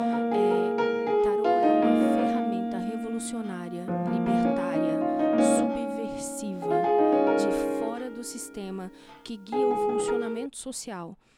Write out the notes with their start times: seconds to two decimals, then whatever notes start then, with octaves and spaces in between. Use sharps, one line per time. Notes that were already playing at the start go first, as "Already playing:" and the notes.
Already playing: A#3
0.13 A#4
0.31 G#4
0.50 A#4
0.78 A#4
1.07 G#4
1.44 F4
1.63 D#4
1.82 A#3
2.00 C#4
2.19 A#3
3.88 F3
4.07 A#3
4.26 A#3
4.45 C#4
4.73 D#4
5.01 F4
5.19 D#4
5.33 A#3
5.38 C#4
5.57 C#4
6.62 G#4
6.70 F4
6.84 G#4
6.98 D#4
7.12 C#4
7.27 A#4
9.52 G#4
9.71 G#4
9.89 G#4
9.99 G#4
10.08 A#4